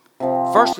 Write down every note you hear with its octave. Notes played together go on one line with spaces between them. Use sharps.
C3 F3 C4
C3 F3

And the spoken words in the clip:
first